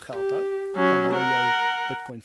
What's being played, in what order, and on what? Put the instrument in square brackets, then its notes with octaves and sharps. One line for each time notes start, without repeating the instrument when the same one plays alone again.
[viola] G4
F#3 C#4
A#4 F#5